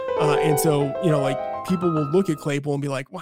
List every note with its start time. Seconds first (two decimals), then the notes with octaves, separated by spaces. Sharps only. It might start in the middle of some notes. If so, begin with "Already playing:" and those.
Already playing: C5
0.08 B4
0.17 A4
0.23 G4
0.37 F#5
0.52 F#5
0.66 F#5
0.81 E5
0.95 C5
1.10 D#5
1.18 E5
1.24 F#5
1.39 G5
1.53 C6
1.68 E6
1.82 D#6
1.97 E6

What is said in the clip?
Uh, and so, you know, like people will look at Claypool and be like, well,